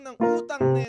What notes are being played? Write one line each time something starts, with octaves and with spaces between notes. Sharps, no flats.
A#3 F4 A#4
C3